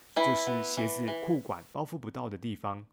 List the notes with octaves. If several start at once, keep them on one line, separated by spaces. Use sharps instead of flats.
E3 E4
B3
E3
E3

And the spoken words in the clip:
就是鞋子裤管包覆不到的地方。